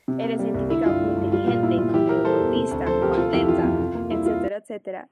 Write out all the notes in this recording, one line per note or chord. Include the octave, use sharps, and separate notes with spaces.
C3
A#3
G3
C2
D3 E4
G2 F4
A3
G2
G3 F4
A#2 F4
A#3 E4
A#2 F4
E3 E4 G4
A#3 G4 A#4
G3 A4 C5
E2
C3
D2
F3 A4 C5
D2 G4 A#4
C3 F4 A4
F2 E4 G4
E3 F4
F2
C3
A#3
G3 E4
F4